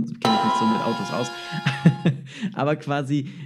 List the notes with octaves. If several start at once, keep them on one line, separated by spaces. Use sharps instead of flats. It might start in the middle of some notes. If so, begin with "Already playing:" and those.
C4 F4 G#5 B5